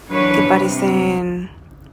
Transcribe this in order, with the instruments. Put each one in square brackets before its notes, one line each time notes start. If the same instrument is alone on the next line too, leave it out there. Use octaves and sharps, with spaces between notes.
[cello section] E3 F#3 D4 B4 C#5
G2 C3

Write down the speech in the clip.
que parecen